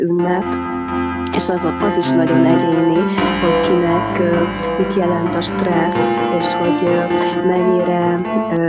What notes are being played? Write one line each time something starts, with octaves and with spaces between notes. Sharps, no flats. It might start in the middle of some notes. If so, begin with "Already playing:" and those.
F3
F2
F2
F2
F2
F3
F2
F3
C3
C3
F3
F3
G3
A#1
E3
A#1
A2
G3
A#1
E3
G3
A2
A#1
G3
F3
A#2
A#2
F3
D4
A#2
F3
F3
A3
F3
A#2
A3